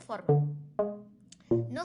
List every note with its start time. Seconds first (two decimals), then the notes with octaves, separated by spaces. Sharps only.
0.29 D3
0.79 G#3
1.51 A#2